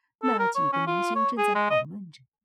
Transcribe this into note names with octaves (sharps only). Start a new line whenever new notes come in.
A4
A#4
C#5
C#4
F4
C#5
G#4
G#3
D#5